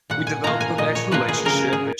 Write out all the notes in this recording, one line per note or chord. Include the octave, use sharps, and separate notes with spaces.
A#2 F#5
G#5
F3 A#3 A#5
G#5
A#2 D#5
C#5
F3 A#3 B4
G#4
C#3 A#4
G#4